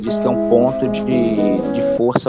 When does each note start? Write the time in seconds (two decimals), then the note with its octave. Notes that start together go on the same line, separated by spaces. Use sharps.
0.07 G#3 E5
0.33 E4
0.59 C4
0.85 G#3
1.10 E3 E5
1.36 B3 D#5
1.58 C5
1.63 C#4 C#5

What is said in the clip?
diz que é um ponto de, de força